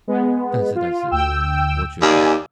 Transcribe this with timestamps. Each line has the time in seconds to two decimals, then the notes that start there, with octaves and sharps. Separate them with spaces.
0.08 G#3 B3
0.75 F4
1.11 D2 G5 E6
2.01 D#2 D5 G#5